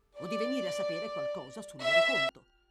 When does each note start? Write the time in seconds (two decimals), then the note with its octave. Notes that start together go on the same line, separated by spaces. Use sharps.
0.19 D5
1.82 E5